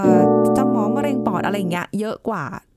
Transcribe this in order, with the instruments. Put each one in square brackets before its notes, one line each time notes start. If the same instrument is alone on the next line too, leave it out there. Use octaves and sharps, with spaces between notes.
[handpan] B2 A3 A#3 D4 F#4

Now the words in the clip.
สมองมะเร็งปอดอะไรอย่างเงี้ยเยอะกว่า